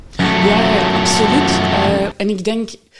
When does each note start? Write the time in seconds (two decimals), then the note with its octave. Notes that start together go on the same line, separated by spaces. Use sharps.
0.20 F#2 A3